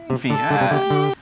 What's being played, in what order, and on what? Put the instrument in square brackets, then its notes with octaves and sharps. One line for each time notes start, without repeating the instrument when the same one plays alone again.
[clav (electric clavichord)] C3
[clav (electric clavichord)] D3 [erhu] A4
[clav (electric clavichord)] D3
C3
[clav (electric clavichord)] D3 [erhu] G4
[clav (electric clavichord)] D3